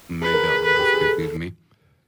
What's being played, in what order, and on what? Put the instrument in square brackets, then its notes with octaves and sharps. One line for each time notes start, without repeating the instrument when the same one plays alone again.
[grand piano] G#4 [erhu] B4
[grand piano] A#4
G#4
G#4
[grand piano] A4 [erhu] B4
[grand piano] G#4
G4
G#4
A4